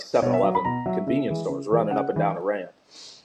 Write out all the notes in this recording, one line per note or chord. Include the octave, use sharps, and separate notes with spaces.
B2 C#5
E5
F#3
B5
B2 A#5
F#3 E5
C#3 E5
E3 G#3
C#3
E3 G#3
C#3 F#5
E3 G#3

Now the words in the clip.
7-Eleven convenience stores, running up and down a ramp.